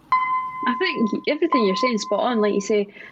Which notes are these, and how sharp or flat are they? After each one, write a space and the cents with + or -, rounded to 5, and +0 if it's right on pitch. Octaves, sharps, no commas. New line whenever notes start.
C6 -35
C6 -30